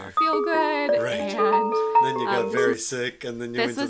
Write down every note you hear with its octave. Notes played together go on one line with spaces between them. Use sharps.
D#6
G#4
F4
D5
D4
A4
A#5
A4
A#5
G4
A#4
G#4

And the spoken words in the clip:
not feel good. Right. And then you um, got this very was- sick and then you this went was